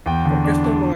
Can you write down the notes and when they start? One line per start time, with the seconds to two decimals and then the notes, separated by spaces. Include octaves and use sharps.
0.06 E2 G5
0.25 D3
0.44 D4
0.64 D4